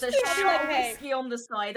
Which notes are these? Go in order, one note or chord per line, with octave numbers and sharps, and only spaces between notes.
C#4